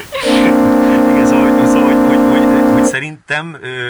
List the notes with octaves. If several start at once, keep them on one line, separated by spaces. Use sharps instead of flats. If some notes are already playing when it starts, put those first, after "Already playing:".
A#3 C4 D4